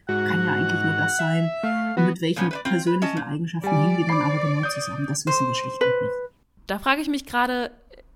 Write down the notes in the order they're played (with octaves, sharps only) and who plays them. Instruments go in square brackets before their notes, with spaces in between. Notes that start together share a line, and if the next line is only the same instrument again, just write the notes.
[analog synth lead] G#2 [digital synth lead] F#4 [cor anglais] F#5
[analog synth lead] E5
[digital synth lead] A3 [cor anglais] F5
[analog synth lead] B3 [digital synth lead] F#4 [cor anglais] B4
[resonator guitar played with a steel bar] A#2 F3 B3 C#4
B4 C5 D5
C4 F4
B4
C#4 D#5 A5
A#2
[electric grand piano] G3 [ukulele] G4 G#5 [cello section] D5
[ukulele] C5 B5 [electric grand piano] D6 C7
[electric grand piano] D#6 G6
[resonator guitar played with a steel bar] C5
[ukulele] B4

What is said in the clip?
Kann ja eigentlich nur das sein. Und mit welchen persönlichen Eigenschaften hängen die dann aber genau zusammen? Das wissen wir schlichtweg nicht. Da frage ich mich gerade,